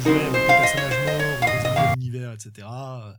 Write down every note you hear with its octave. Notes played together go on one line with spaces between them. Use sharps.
C#3 F#3 C4 D#4 A#4
C5
F5
D#5
C#5
C5
D#5
C#5
F5
D#5
D#5
D#3 A#3 F5